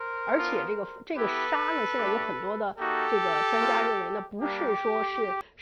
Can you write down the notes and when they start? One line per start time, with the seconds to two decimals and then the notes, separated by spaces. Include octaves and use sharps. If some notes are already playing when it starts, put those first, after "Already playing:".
Already playing: A#4 C5
0.35 B3 D4 F4
1.17 B3 E4 G4 A4 B4
1.98 A3 D4 G4
2.78 A#3 D#4 F#4 G4 A4
3.59 A3 C4 F4
4.40 G3 A#3 D4 G4